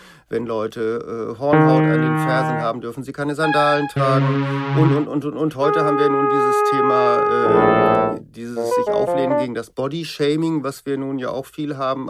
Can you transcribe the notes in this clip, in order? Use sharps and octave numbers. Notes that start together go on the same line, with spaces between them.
D#3
G#5
C#3
G#4
A#1 A2 A4
A#2
B4
G#3
F3
D4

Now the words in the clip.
wenn Leute äh, Hornhaut an den Fersen haben, dürfen sie keine Sandalen tragen. Und, und, und, und, und heute haben wir nun dieses Thema, äh, dieses sich auflehnen gegen das Body-Shaming, was wir nun ja auch viel haben.